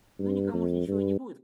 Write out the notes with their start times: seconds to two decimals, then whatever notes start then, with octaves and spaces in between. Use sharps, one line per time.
0.19 G2
0.53 F2
0.88 G2